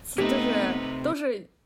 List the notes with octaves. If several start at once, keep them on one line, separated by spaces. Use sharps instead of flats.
C3 A3 B3 C4 D#4 G4 B4